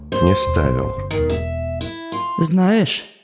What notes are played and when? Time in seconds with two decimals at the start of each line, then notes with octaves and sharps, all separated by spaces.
0.12 C5
1.11 D#3
1.29 E5
1.81 E4
2.12 F4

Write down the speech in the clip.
не ставил. Знаешь,